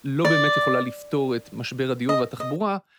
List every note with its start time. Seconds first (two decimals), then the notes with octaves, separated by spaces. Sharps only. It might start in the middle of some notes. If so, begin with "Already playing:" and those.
0.25 D5
2.09 D#5
2.40 D#5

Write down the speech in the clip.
לא באמת יכולה לפתור את משבר הדיור והתחבורה,